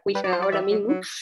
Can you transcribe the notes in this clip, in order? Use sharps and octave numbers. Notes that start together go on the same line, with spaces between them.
G3 B4
D5
F#3
C5
F#3
D5
E3 E5
F#3
F#3